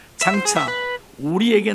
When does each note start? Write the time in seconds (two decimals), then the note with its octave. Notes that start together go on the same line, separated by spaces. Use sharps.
0.22 E5
0.34 C5
0.45 G#4
0.57 E5
0.68 B4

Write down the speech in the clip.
장차 우리에게